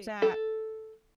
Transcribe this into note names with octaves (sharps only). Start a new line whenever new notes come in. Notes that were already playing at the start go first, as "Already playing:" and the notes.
A4